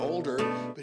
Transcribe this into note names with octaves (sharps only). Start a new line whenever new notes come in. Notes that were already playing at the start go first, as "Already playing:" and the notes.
Already playing: B2 A3 D4
B2 A3 D4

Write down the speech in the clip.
older, but